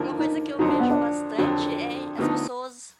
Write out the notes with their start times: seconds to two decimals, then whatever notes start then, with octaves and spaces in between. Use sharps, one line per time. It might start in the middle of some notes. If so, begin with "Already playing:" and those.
Already playing: D#2 D3 F3 A#3
0.19 D#4
0.59 F2 D3 F#3 D#4
0.69 D4
0.80 B3
0.91 D4
1.38 F2 D3 F#3
2.18 D2 D3 F3 B3 D#4